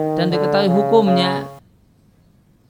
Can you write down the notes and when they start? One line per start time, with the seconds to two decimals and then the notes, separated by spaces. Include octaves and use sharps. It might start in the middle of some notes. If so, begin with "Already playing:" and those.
Already playing: D#3
0.29 D3
0.66 C#3
1.04 C#3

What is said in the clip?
dan diketahui hukumnya.